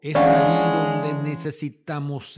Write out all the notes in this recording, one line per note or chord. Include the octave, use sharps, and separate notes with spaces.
E3 G#3 C#4 D4 C#5 F5 F#5